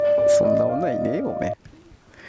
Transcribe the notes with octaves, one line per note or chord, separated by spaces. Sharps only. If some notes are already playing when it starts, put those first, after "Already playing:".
Already playing: D5
D5
D#5
F5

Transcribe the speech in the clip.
そんな女いねえよ、おめえ。